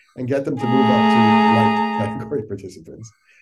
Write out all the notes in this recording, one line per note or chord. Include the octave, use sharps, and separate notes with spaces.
A3 G#4 A#5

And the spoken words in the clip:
and get them to move up to light category participants